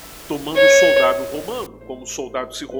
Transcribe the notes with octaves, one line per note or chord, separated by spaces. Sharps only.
C#5